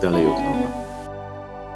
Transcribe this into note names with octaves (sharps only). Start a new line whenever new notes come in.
E4
C#4
C#4
B3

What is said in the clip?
dalej od nowa.